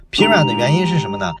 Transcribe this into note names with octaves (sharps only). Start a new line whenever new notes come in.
G#2 D3 G4 A#5 F7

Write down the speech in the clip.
疲软的原因是什么呢？